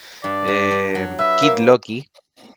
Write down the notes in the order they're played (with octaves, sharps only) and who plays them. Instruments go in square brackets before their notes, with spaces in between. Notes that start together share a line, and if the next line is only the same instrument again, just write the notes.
[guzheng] G2 [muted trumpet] D5
[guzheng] G2
G2
F#3
[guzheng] B4 [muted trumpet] E5
[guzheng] A#3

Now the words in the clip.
eh, Kid Loki,